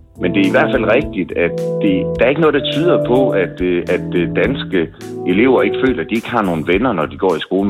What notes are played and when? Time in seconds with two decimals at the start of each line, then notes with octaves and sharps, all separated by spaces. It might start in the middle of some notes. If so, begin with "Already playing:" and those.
0.17 B2 A3 E4
1.37 E3 A3 F#4 B4
2.56 D3 B3 E4 D5
3.77 E2 E3 D4
4.96 A2 E3 B3 F#4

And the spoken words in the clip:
Men det er i hvert fald rigtigt, at det, der er ikke noget, der tyder på, at, øh, at danske elever ikke føler, at de ikke har nogen venner, når de går i skole.